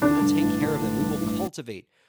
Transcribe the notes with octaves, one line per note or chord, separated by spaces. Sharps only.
D3 D4
G2
A1
D3
A1
G2
A1